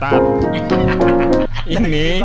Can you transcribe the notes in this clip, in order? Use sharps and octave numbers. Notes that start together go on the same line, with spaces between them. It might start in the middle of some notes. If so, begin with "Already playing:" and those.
C#3 G#3 C4 F4 A#4
F#2 D#3 A#3 D#4
F#3 C4 D#4 F#4
A#2 F3 A#3 C#4 F4
C4 D#4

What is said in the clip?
Tat. Ini.